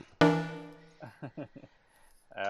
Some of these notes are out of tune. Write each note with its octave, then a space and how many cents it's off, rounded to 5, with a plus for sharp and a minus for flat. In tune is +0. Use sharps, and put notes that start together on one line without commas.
E3 -5 D4 +0 A#4 +0